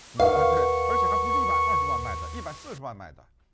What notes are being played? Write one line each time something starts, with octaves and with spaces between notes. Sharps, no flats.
D#2 A#4 B4 F5 F#5 C#6